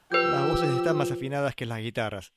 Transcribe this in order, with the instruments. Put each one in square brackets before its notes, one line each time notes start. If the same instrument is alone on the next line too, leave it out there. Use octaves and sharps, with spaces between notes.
[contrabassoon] F3 [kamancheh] G4 E6 [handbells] B4 G6